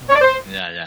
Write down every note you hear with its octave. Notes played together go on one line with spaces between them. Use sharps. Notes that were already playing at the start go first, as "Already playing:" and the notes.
C#5
D5
C5